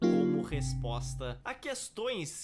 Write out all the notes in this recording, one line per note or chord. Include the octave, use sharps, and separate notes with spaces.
F#3 A#3 C#4 D#4 F4 G4
G1 C3